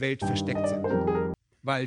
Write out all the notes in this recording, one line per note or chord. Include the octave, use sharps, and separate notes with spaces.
G2 D#3 G3 G5
D#5
D5
D#5
C5
F2 D#3 G3 C4 A#4
G#4
A#4